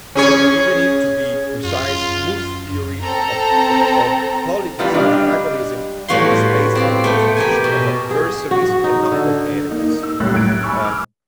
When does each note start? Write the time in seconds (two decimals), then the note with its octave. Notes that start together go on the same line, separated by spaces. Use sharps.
0.15 C#4 G#4 C#5
1.64 F#2 F4
3.00 C4 A4 A#5
4.79 D#3 E3 G3 B3 F4
4.94 G3 D4 G4 D5 D#5 F5
6.08 A2 G3 B3 F#4 F5 C6
6.75 C4 D5 F5
7.04 A3 B3 G5
7.37 G4 A#4 G#5
7.64 B2
8.11 G#4
8.51 F#4
8.84 D#4
9.12 D3
9.71 A#3 D#4
10.03 E6
10.20 F#1 C2 A2 E6 F#6 A6
10.35 F#6 G#6 D7
10.62 G#5 B5 C#6 E6 F6
10.84 D6 E6 F6